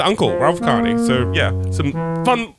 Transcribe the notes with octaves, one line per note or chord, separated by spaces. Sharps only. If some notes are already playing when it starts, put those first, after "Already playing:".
F3
A#3
F#2
E3